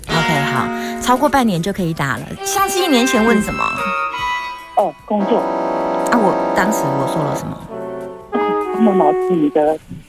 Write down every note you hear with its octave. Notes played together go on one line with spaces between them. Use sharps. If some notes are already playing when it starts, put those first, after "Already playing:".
G#3 A#3 F#4 A#4
G4
C4 C5
E6
A#4 C#5 D#6
B5 C#6 D#6
F3 G3 B3 C#4 D#4 E4
C3 F#3 A3
D#4 G#4
F#4